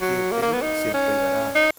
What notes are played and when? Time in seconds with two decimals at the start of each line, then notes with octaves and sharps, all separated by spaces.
0.01 F#3
0.32 A#3
0.42 A#3
0.52 B3
0.62 D#4
0.94 C#4
1.55 D#4